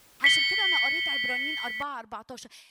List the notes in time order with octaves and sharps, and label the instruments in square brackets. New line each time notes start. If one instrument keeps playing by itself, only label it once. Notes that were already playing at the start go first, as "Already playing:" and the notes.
[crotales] B6 C#7 G7